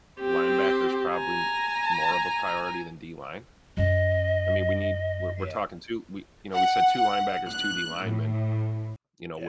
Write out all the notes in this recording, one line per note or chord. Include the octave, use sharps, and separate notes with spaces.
C4 G4
G#5 A#5
F#2 C#4 D#5
F#5
F#6
A2